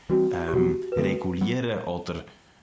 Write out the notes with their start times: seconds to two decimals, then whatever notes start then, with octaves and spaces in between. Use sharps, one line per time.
0.09 E3 G3 C4 F#4
0.48 G4
0.54 B2 F#3 B3 F#4
0.92 B4
0.97 D3 A3 C4 A4
1.41 F#3 B3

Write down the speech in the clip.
ähm, regulieren oder